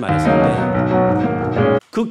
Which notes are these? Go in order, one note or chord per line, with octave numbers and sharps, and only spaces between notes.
D#2
C#3 F#3 A#3 D#4
B2
F#3 B3 F#4
B1
B2 F#3
G#2
D#3 A#3
B1
A#2 G#3 C#4